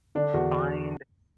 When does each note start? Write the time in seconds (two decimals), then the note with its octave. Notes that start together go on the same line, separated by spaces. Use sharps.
0.15 D3 D4
0.34 E2 F#4